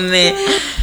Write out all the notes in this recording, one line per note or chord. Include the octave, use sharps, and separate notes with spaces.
G4